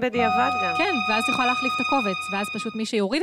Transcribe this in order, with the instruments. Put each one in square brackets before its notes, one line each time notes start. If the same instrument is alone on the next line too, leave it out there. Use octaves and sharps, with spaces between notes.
[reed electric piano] F#2 F#5 [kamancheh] D#6